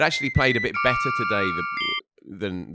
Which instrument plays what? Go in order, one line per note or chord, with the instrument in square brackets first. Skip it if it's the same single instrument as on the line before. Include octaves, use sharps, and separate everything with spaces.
[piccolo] C7
B6
[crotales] D6 C#7 D7 [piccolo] F6
[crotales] C7 G7